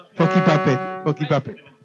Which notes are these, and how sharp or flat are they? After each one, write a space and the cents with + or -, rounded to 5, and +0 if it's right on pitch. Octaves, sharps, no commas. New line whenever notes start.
F#3 +20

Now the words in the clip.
Faut qu'il pas pète. Faut qu'il pas pète.